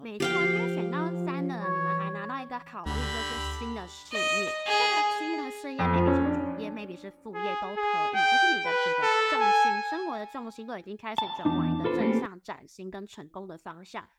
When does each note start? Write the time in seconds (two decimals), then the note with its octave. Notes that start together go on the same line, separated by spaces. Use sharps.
0.20 F3 G4 F5 G5
1.62 E3 C#5
2.86 D2 D3 G4 B5
4.12 D#5
4.67 G#4
5.79 F2
5.96 F3
6.07 C#4
6.25 D4
7.35 G#4
7.77 G#4
8.15 G5
8.65 B4
9.03 A4
9.41 G#5
11.18 A5
11.45 E2 D4 D#4
11.84 F4 A4 B4 C5
12.00 A3 A#3 C4 C#4 G4 A4